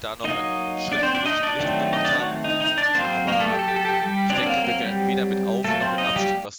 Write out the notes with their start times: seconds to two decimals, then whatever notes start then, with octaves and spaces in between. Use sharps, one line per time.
0.24 F#3 A#3 D#4 D#5
0.92 D4 D5
1.03 C4 C5
1.15 D4 D5
1.26 D#4 D#5
1.43 D4 D5
1.59 D#3 F#3 A3 C4
1.93 D#4 D#5
2.05 D4 D5
2.15 F#3 F#4
2.44 D#4
2.61 D#4
2.78 D4 D5
2.95 F#3 A#3 C4 C5
3.28 A#3 A#4
3.40 A3 A4
3.51 G4
3.59 A4
3.68 G4
3.76 A4
3.85 G4
3.94 A4
4.01 G3 G4
4.29 F#3 C4 D4 D5
4.46 A#3 A#4
4.64 A#3 A#4
4.81 G3 G4
5.64 F#3 A3 A#3 A4
5.82 C4 C5
5.98 D#4 D#5
6.15 G3 G4